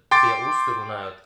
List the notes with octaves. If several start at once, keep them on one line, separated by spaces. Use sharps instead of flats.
G5 C6 D6 A6 D7